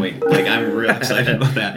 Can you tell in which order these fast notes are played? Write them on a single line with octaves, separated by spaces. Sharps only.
A#4 C#4 D4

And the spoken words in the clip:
wait. Like I'm real excited about that.